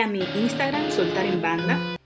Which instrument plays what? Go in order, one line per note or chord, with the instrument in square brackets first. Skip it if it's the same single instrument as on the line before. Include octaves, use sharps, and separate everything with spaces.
[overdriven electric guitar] D#3 C#4
[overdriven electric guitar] D3 F4 [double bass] G#3
[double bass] F3 [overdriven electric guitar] B4